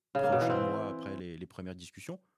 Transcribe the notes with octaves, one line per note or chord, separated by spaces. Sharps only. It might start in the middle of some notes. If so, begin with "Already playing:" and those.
C#3
A#3
B2
E3
C4